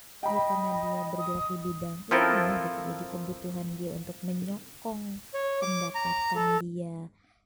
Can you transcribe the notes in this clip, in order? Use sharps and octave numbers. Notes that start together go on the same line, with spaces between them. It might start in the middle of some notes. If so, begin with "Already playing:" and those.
D#5 G5 B5
D#6
F3 C4 E4 F4 A4 A#4
C#5
D6
A#5
A4